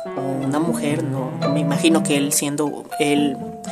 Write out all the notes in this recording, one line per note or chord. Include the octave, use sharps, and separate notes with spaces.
F#3
D#3
C3
D#3
C3
D#3
E3
F#3
G3
D#3
D#3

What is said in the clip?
o una mujer, no, me imagino que él siendo, él